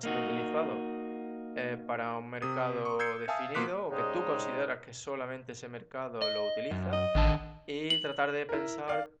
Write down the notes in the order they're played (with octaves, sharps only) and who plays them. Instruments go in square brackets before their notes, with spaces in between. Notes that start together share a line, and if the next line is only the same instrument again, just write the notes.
[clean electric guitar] A#3 D#4 F#4
[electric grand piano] C3 D#6
C#6
E6 G6 G#6 C7 C#7
E5 F5 G#5 A5 D#6 E6
B2 A#3 C6 D6 F#6 B6
[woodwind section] G#2 C#3 G3 G#3 D#4
[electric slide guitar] D#5
F#2
[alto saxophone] D#5
[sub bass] A1 [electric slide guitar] D#3 D4 A5
[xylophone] F#7
[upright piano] E4 A#4
D5 F5